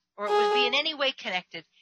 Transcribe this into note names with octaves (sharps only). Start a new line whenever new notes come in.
G#4